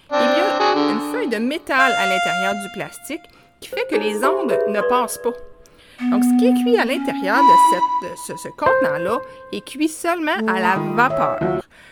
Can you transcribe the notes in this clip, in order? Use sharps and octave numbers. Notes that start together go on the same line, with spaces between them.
C4 D4
F#4 G#4
D3
F5
C5
D#4 E4 G#4 A4 C#5
G4 C5 E5 B5 C6
G#4 B4 C#5 E5
B4 D5 C6 D#6
B3
C#4
E4 B5
C5
A3
A#5 B5 D#6
D#3 F4
C#5 E5
D#2 F#3 F4 F#4